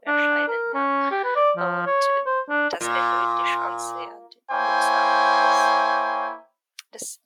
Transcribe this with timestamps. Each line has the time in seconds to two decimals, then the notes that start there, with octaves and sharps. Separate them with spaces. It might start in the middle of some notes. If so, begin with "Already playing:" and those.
0.07 D4
0.47 A#4
0.74 C#4
1.11 G4
1.24 B4
1.36 D5
1.56 F3
1.86 C#5
2.26 C5
2.49 D4
2.81 A#2
4.51 A#3 E4 C5 C#5 G5 G#5